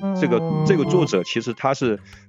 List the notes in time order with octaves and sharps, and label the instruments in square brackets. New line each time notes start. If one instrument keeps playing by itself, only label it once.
[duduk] G3
F#3
F3
E3
[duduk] D#3 [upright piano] F#3
[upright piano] F#3
[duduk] D3 [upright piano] E4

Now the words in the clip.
这个这个作者其实他是